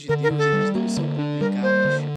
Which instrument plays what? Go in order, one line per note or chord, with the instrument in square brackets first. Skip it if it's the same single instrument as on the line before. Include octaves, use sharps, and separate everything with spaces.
[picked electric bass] D3 [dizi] A#4
[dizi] A#4
[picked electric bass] D3
[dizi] A4
[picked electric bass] G3
A#3
D3
D4
[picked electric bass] G3 [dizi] A#4
[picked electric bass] A#3 [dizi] C5
[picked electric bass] D3